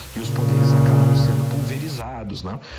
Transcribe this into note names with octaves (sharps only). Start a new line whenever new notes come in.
A#2 C#3